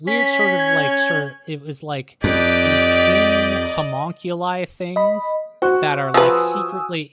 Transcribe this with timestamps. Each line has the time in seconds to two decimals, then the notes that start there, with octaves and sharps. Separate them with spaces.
0.07 C#4 B6
0.59 G#6
2.24 F2 G4 D5 D#5
4.96 D#5 B5
5.62 F#4 C5
6.14 F3 B4 G#5 D#6 E6